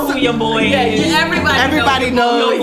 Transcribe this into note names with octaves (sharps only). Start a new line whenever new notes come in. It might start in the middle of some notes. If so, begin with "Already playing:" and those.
Already playing: D4
D3
G2
E3
F2
F2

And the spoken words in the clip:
so- who your boy Yeah, is. everybody, Everybody knows